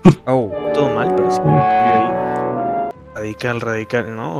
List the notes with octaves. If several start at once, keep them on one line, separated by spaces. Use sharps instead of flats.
D#2 D3 G#4 D5
F#2 F#3 B3 C#4 D4 F#4
A2 C#5 F#5 G#5
B2 D3 E3 F#3
G#1 D#2 G#2 C#3 E3 F5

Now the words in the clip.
Oh. todo mal, pero sí, Oh, un cambio ahí radical, radical, ¿no?